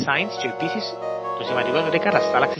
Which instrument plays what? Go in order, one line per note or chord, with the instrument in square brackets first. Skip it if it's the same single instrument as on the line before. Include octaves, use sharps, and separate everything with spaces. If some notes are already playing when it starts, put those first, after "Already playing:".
Already playing: [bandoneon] A#2 F#3
E5
F#5
F#5
E5
D#5
C#5
F#2 E3 G#3 B4
D#5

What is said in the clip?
signs και επίσης το σημαντικό είναι ότι καταστάλαξε